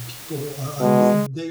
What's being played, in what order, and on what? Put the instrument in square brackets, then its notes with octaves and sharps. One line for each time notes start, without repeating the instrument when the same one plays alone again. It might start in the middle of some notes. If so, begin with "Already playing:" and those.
[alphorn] B2 [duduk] G#3